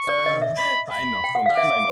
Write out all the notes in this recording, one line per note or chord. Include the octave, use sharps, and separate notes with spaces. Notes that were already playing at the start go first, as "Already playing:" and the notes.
Already playing: C#6
D5
D#5
E5
B5
B5
G5
F#5
F5
E5 D6